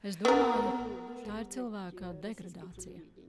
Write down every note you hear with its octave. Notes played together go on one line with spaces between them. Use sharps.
B3 A#4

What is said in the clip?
Es domāju, tā ir cilvēka degradācija.